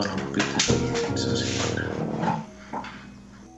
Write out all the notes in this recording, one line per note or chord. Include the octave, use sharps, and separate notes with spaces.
C#2
D#1 E2 B2 A#3 C4 A#4
C2 F#2 A#2 C#4
D#1
D#3 E3 A3